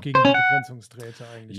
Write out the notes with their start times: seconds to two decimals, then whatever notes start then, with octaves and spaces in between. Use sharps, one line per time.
0.15 C5
0.25 C#4
0.34 F#5